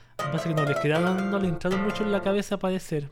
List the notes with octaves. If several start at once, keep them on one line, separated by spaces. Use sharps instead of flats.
A2 F3 D#5
E5
D#5
F5
E5
A2 F3 F5
F#5
F5
A2 F3
F5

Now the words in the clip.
Parece que no les quedaron, no le entraron mucho en la cabeza parecer,